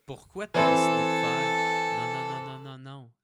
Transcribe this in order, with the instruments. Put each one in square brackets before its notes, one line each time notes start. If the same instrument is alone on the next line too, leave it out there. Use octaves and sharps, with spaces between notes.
[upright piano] E3 C4 [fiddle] A4